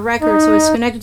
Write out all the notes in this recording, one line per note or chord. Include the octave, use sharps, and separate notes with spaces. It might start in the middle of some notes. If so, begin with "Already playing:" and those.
D#4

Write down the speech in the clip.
record. So it's connected